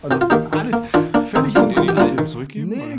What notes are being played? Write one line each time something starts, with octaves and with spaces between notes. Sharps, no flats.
C3 G4
F4
D#3 A#3 D#4 G4
D#3
A#3
D#3 D4 F4
A#3 D4
D#3 C4 D#4
G3 A#3 D4 F4
D#3 F4
G4
G3 A#3 D4 F4
D#3